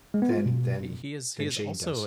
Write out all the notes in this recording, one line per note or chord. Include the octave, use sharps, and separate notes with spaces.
G#3
B3
F4
G#3
B2